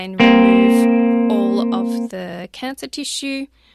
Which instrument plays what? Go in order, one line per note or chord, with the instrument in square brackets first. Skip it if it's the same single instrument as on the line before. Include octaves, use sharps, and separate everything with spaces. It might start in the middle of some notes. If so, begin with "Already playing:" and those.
[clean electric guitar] A#3 C4